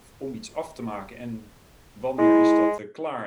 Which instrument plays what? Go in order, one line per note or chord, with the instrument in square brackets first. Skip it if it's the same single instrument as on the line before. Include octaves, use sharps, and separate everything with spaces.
[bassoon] G#3 [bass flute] E4